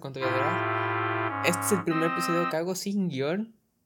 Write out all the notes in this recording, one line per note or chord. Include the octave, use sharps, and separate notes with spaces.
A2 E4 F4 G4
G#2 C#4
C4 D#5 E6